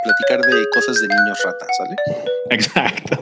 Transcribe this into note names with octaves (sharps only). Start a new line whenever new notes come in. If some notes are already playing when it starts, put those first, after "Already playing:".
Already playing: F5
F#6
C#5
G#6
G#4 G6
G#6
G#4
G6
F5 G6
F#6
B4 F#6
F#5
D5
B4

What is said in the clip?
platicar de cosas de niños ratas, ¿sale? Exacto,